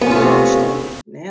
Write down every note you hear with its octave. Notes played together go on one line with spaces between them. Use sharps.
C3 A3 B3 C#4 F4